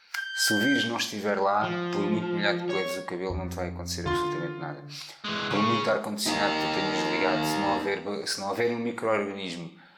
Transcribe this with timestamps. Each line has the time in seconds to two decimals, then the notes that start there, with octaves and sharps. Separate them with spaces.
0.16 G6
1.64 F3
2.69 C#5
3.30 F2
4.06 D3 F4 C6
5.24 E3 G#3
5.50 C#3 C#4
6.26 A#3 D#4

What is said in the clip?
Se o vírus não estiver lá, por muito molhado que leves o cabelo, não te vai acontecer absolutamente nada. Por muito ar-condicionado que tu tenhas ligado, se não houver, se não houver um microorganismo